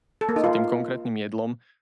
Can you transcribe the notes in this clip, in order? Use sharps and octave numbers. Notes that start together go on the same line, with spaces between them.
A4
A#3
D#4
F4